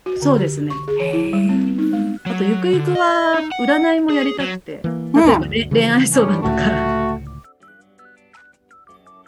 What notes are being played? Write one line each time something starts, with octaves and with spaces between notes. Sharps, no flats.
F#4
D3
G4
C#6
G#4
C#5
E4
G3
C4
D#4
G#3
F#3
D3
D#5
D#4
F#5
G#4
F#3
E3 A#3
D2 G2
C#3 E3 F3
G2 G3 C#4
C#2 A2 D3 A3 F#4